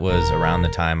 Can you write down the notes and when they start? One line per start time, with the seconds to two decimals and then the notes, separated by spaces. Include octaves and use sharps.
0.10 E1 A#4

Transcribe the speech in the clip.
was around the time